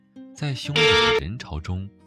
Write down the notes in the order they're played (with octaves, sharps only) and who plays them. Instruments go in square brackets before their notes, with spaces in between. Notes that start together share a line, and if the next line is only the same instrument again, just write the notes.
[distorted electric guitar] A#3 A#4 [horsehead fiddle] A4